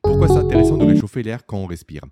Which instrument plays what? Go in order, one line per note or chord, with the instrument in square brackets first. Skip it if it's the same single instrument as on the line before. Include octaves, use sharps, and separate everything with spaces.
[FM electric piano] G1 F#2 C#3 G#4
F#4
E4
D#3 F#3 A3 D4